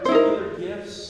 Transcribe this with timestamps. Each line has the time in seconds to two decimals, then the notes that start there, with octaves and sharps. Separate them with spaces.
0.05 C5
0.08 E4
0.12 D#4
0.15 A#4